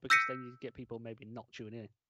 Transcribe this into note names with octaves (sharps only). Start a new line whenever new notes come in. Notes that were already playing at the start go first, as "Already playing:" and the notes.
E6 G6 A#6 B6 C#7 D#7